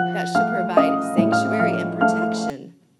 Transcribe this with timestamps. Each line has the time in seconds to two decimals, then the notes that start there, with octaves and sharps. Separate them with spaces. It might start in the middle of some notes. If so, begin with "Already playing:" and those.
Already playing: F3 F#5 F#6
0.35 A3 F5 F6
0.76 C#4 D#5 D#6
1.18 A2
1.32 F5 F6
1.59 F3 F5 F6
2.01 A3 F5 F6